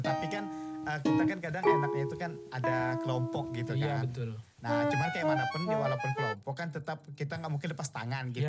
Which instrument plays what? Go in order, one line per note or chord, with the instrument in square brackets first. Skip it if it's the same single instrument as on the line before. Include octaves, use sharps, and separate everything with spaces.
[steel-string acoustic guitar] D#4 G5
[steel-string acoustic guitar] C#4 A#4 [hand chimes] D#4
[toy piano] F4 G#4 G#5
[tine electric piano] E4
[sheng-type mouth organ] D4
G#5
F#5
D#4
G5
C#6
A3
D5
G#5
A4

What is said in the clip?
Tapi kan ah, kita kan kadang enaknya itu kan ada kelompok gitu Iya kan. betul. Nah cuman kayak mana pun walaupun kelompok kan tetap kita nggak mungkin lepas tangan gitu.